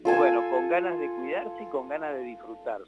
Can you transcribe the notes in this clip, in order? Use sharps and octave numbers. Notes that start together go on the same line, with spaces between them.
F4 A4 G#5 E6